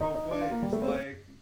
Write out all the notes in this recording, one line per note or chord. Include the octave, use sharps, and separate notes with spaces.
D#4
D#4
D4
F4
A#3
G3
A3
C4
A3